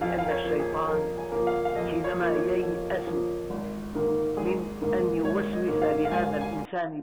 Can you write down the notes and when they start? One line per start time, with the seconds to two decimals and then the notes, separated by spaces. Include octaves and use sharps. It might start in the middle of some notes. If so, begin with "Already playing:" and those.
0.01 F2 F5
0.10 G#5
0.19 F5
0.25 A#4
0.31 C#5
0.45 F3 A#3
0.59 G#4
0.88 F2 A#4
1.18 G#5
1.32 F3 A#3
1.47 F5
1.65 F5
1.75 F2 D#5
2.04 C#5
2.19 F3 A#3
2.34 C#5
2.63 F2
3.07 F3 A#3
3.50 G#1
3.93 G#2 D#3 A#3
4.37 G#1 G#4
4.81 G#2 D#3 A#3
5.24 G#1 C#5
5.53 D#5
5.68 G#2 D#3 A#3
5.82 F5
6.05 F5
6.11 G#1 G#5
6.41 G#5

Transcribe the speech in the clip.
لأن الشيطان حينما ييأس من أن يوسوس لهذا الإنسان